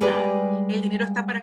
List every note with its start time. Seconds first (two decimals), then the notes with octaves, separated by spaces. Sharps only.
0.01 G3 G#3 G4 G#4 B4 D5